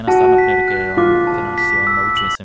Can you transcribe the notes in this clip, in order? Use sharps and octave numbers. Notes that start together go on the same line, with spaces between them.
F#4 A5
B6
F#6
F4 D6
A5
B6
E6
F#7